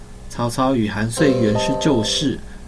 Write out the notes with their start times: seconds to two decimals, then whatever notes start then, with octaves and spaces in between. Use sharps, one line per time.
1.17 G2 C4
1.55 D#5 A5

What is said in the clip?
曹操与韩遂原是旧识，